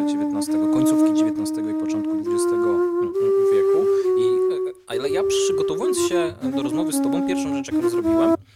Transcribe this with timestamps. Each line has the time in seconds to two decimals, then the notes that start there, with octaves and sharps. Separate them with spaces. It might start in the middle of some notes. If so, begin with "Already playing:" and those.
Already playing: D4
0.46 D#4
1.36 D#4
2.24 F4
3.13 G4
4.03 F#4
4.92 G4
5.01 G#4
5.08 G4
5.81 F#4
5.95 F4
6.10 F4
6.42 C4
6.51 C#4
6.61 D4
6.69 D#4
6.91 C#4
7.71 D#4
7.81 F4
7.92 F4
8.03 E4